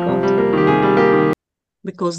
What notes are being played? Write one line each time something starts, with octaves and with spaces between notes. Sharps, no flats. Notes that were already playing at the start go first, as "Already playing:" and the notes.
Already playing: F3
C3
G3
A#3
D#3 G4
C3 G#4
G3
A#3 G4
D#3